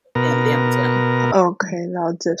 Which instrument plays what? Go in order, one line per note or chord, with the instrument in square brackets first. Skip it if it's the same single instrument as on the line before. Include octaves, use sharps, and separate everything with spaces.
[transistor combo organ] B2 A#4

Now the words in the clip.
电量这样。OK，了解。